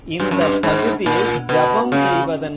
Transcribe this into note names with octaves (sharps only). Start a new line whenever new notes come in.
G2
F#2
G2
G#2
A#2
B2
C#3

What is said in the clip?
இந்த பகுதியை ஜபம் செய்வதன்